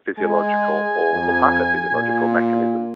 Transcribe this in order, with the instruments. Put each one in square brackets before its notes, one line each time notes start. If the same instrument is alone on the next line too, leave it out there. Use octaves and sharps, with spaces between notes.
[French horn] G#3 [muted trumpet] G#5
[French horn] F2
A#2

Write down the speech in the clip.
physiological or, or pathophysiological mechanism